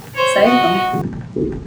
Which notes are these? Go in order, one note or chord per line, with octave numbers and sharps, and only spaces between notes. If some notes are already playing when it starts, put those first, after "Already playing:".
C5 C#5
F#4 D#5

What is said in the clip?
save them.